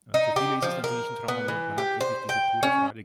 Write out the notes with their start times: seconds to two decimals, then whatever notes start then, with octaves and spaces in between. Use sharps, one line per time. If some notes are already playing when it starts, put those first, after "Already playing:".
0.14 D#4
0.36 G4
0.62 F3
0.84 A#4
1.28 B3
1.48 E3
1.78 G4
2.01 C5
2.29 G5
2.63 C#4